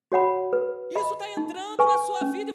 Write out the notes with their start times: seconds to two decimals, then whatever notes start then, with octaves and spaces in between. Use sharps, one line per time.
0.12 F#4 C#5 F#5 B5
0.53 B4
0.96 D#5 B5
1.37 D#4
1.79 B4 G#5 C#6
2.21 C#4